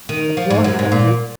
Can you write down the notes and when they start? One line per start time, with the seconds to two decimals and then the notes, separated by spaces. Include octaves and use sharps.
0.09 D#3
0.37 F3
0.50 G#2
0.64 F#2
0.79 G#2
0.92 A#2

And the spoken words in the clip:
what do you want cupcake?